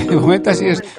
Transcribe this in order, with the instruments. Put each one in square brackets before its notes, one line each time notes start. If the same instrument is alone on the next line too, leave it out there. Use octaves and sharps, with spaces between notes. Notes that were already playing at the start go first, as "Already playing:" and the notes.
Already playing: [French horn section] B2 F#3 B3 D#4
[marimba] F#4 A#4
[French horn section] B2 F#3 A#3 [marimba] F#4 A#4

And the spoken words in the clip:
De momento así es,